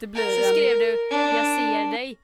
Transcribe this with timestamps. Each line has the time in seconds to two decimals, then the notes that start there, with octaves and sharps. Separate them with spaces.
0.15 A#4
1.10 D4